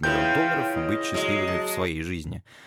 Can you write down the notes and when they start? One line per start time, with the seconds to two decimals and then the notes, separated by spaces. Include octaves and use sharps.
0.03 C#3 E3 F4 G5 C6 G6
0.76 D#5
1.14 F#3 G#3
1.48 A5